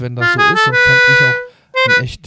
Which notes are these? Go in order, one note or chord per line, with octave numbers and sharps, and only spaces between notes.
F4
G#4
A4
B4
C5
B4